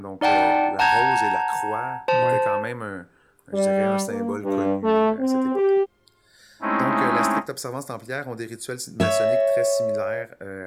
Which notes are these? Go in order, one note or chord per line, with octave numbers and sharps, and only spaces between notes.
D#4 D5 F#5 G5 A5
F#5 A5 A#5 G6 G#6
C5 A5
G3
A#3
G2
A3
C4
G4
G#3 A3 C4 C#4 D#4 E4
C#5 E5